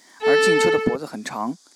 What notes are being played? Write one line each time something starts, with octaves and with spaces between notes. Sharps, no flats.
A4